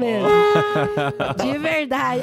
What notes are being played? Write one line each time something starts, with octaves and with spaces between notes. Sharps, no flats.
G#4